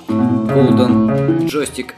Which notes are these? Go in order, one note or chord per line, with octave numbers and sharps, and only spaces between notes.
A2
B2
A2
C#3
B2
A2
B2
A2
C#3
E3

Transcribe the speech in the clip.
Golden Joystick